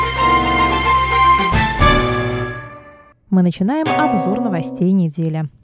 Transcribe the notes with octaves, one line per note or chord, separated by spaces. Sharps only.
A2 D#3 B3 F4
A1 B2 G#6 C#7
C3 B3 D#4 C#5 E5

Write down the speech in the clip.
Мы начинаем обзор новостей недели.